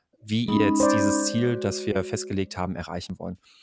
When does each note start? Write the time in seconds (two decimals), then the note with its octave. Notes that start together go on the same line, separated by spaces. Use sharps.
0.48 G#3 C#4 D#4 B5
0.80 C5 D5
1.46 F#4